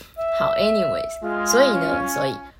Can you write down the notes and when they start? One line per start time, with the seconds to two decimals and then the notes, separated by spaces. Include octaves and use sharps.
0.18 E5
1.24 G#3 F4
1.74 C#4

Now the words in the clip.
好，anyways，所以呢，所以